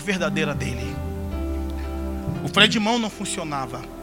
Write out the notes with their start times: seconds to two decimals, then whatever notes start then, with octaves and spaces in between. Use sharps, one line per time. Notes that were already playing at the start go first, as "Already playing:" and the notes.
0.20 G3
0.54 D#2 C3 D#3
0.96 E2
1.32 C#2
2.27 F#2 C#3 E3 F3
2.54 E3 B3